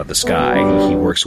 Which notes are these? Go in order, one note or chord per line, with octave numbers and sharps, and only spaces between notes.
A3 B3
F#3
G3
G1
G2
B3